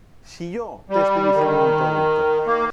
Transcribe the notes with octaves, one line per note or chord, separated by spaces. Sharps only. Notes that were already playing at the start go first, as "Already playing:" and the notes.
G3
D#3
A#3